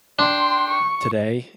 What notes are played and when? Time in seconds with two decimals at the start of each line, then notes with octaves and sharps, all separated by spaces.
0.19 D4 G5 C6
0.70 C#6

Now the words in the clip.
Today